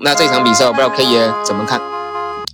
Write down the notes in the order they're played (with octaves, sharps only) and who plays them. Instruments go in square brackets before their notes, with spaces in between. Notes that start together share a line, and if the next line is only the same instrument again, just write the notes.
[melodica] G#3 F5
F4
F5
C#4
G#5
G#3
F4 G#4
G#3
C#4
F4
F4
F4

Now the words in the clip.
那这场比赛我不知道 K 爷怎么看？